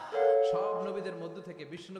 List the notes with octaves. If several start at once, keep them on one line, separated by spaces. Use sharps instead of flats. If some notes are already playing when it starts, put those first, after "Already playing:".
A4 A#4 C#5 F5 F#5